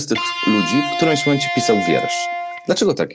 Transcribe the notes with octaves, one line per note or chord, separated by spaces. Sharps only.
F5 C6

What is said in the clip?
z tych ludzi w którymś momencie pisał wiersz. Dlaczego tak